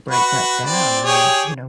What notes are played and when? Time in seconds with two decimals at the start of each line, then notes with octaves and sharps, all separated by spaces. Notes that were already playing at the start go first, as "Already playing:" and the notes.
0.11 F#4 B4
0.66 C4 D5
1.05 G4 G#4 C#5